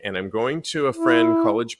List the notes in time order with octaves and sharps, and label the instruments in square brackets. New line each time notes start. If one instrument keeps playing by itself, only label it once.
[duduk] E4